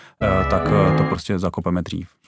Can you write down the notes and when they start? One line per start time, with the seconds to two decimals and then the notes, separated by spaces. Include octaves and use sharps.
0.21 C#2 G#3 B3 D5 E5
0.65 D2 D#3 A#3 C4 G#4 C7